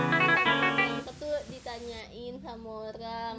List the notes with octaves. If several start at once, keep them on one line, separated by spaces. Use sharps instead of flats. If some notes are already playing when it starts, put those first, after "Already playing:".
Already playing: C#3 E3 B3
E4
F#4
E4
F#4
D3 A#3 C#4 E4
F#4
G4